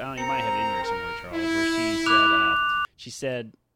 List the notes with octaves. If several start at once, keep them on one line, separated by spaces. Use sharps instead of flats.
C4 A#4 A#5 C#7
A#4
E4
D6 F#6 F7